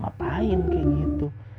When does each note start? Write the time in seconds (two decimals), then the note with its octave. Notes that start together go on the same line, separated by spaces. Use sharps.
0.20 D2 F4
0.36 F4
0.51 D2 F#4
0.68 F4
0.83 D2 D4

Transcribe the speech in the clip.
ngapain kayak gitu